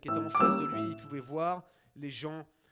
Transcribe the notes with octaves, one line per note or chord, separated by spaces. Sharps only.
A2 E6
D6
G3 A#3 C#4 E6
A2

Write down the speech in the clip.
qui était en face de lui, et il pouvait voir les gens